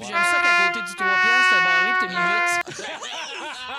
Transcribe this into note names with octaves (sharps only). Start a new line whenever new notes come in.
F4
F4
F#4
F4